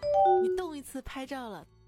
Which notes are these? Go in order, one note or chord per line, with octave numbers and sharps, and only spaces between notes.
D5
G5
F#4